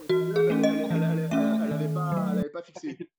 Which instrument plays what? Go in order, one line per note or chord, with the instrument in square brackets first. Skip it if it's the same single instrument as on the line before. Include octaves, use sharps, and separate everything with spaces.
[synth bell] E3 F#4
G#4
A3 C#4
D#5
E3
A3 C#4 E5
D#3
F#3 A3